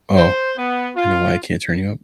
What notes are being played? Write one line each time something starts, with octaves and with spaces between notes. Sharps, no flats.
C5
B3
F4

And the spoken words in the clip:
Oh, I know why I can't turn you up.